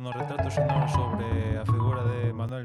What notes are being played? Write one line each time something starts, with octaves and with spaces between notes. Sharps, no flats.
G#5
D3 F#5 A5
F#2 E5 G#5
D3 D5 F#5
E5 G#5
D3 B5
F#5 A5
F#2 G#5 B5
G#3
F#2
F#2
A2 C#6
B5
A2
A5 C#6
A2
A2